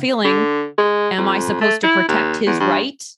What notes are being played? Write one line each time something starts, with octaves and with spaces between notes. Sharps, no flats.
D3
G#3
F2
A3
E4
D#2
E2
G2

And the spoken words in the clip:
feeling. Am I supposed to protect his right?